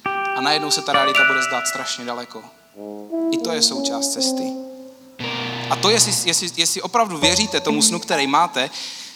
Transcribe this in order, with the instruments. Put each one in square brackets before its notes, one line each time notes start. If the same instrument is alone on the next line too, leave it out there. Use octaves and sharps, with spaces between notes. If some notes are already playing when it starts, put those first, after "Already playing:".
[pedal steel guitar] G4
D5
[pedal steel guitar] E5 [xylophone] F#6 D7 F7
[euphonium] G#2
E4
A#3
C#4
C4
[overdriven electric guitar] B2 A#4
[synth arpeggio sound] F2 C#5 A5 D#7
A3
G#5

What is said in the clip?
A najednou se ta realita bude zdát strašně daleko. I to je součást cesty. A to, jestli, jestli, jestli opravdu věříte tomu snu, který máte,